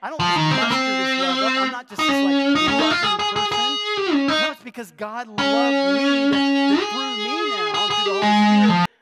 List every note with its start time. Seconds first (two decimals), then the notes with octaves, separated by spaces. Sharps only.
0.20 F3
0.36 D#3
0.51 C4
0.62 A#3
0.71 C4
1.99 D#4
2.08 C#4
2.55 D#4
2.68 C#4
2.79 D#4
2.91 F4
3.03 G#4
3.19 G#4
3.36 G#4
3.52 G#4
3.97 G4
4.13 C#4
4.28 D#4
5.39 C#4
6.33 C#4
6.80 G#4
7.74 G#4
7.90 G#4
8.06 G4
8.22 G#3
8.69 F3